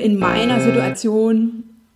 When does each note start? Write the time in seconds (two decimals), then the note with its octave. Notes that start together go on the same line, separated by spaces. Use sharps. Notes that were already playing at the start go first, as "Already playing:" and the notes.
0.21 A#1 A4 C5 G#5
0.50 C3